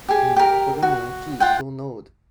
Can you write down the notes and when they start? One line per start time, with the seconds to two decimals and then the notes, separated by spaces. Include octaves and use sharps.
0.08 G4 G#4
0.36 G4 A#4
0.83 F#4
1.40 F4 F#5 G5